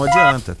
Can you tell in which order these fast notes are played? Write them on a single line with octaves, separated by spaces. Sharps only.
F5 B5 D#6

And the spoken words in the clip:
adianta.